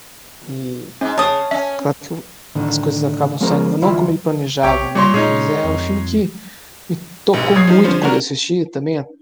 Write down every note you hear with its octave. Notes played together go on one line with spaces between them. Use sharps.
G#2 C#4
C#3 C#5 A5 D#6
C#4 E5
A2 D3 D#3
F3 G#3 B3 C#4 A#4 C5
D2 E3 E4 F4 E5 B5
B1 G4 C#5 G5
A#2 G3 C#5 C6
A#2 G#3 C#4 D#4
F2
B1 G#2
C#5 D#6 G#6 C7
F3 D#4
D3 F3 C#4 C5
A3 C#4 D4 F#4 A#4